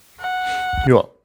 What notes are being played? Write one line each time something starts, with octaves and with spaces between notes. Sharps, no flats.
F#5